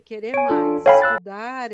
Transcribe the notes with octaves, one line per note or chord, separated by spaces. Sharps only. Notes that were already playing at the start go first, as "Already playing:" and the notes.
C#5 G#5 D7
D4 F4 A4
A4 C#5 F5 G5 G#5 B5
E6 F#6 A6